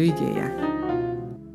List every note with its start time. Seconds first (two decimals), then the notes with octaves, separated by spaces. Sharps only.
0.08 F3 G#4
0.35 G4
0.49 F3
0.58 D4
0.62 D#4
0.83 F#4
0.89 B2 F4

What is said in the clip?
igéje.